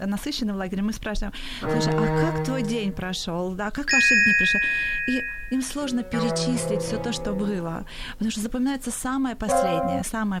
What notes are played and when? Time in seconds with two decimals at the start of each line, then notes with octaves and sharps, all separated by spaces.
1.62 D#3
3.88 G#6 A#6 D#7
5.81 F#3
6.13 E3
6.52 D#2 G#2 C3
6.85 C3 B3 C#4
9.49 C4 C#5 F5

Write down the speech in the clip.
насыщенный в лагере, мы спрашиваем, слушай, а как твой день прошел, да, как ваши дни прошли? И им сложно перечислить все то, что было, потому что запоминается самое последнее, самое